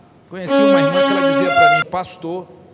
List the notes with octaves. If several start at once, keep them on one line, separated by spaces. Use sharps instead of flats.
C#4
C#4
F5